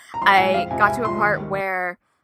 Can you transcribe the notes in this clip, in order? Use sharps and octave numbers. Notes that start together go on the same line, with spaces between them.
A#5
A#1 C6
A#2 G#3 G#5
F2 F5
C3 F3 G#3 G#5
C2 G#5
A#2 F3 G#3 C6
D#2 C#6
D#3 G3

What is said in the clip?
I got to a part where,